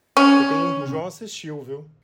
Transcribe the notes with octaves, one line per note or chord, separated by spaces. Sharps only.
C#4